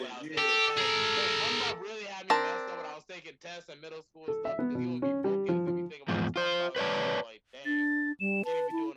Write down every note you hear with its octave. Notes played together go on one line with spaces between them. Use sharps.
G4 A4
G#4 A#4
C4 D4 A#4 A5
A4
E5
B3
B2
C#4
G3
F3
F3
E2 G#2 F3
F4 C5
B4 C#5 D5 A5
D4 A6
G3 E7
B4 A5
E4